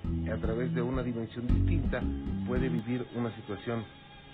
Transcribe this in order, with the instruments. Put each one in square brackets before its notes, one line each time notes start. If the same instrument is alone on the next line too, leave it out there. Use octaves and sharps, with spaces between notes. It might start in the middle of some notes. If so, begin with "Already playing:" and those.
[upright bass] E2
E3
D3
F#1
G#3
C#2
G2
E3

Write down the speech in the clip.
a través de una dimensión distinta puede vivir una situación